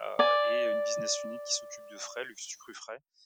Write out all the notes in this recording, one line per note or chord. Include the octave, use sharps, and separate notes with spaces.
D5 G#5